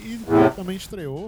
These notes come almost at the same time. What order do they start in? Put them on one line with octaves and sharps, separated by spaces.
E2 A2 C3